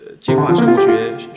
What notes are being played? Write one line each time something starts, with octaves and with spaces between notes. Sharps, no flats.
C3
D3
F3
A#3
F4
G4
F4